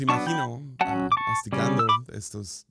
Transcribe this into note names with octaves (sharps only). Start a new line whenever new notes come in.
F#3 B3 D4 A5 C#6
G5 B5
F#3 C#4 F#5 A5
D6
A5 C#6
C#3 G3 C#4
E6
B5 D6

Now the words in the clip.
imagino ah, masticando estos,